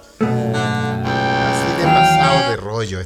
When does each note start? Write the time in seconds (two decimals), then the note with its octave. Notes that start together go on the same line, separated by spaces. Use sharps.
0.21 F#2 B2 A3
0.54 D3
1.04 C#2 G5
1.82 D#2 E3 F#3 F5 G5
2.23 C#4